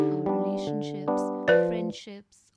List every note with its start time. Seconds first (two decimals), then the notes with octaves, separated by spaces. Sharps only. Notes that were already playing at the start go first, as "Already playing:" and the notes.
Already playing: D3 D#4 G4
0.26 G3 B3 D4
0.67 D3
1.08 G3 B3 D4
1.48 F3 B4 D5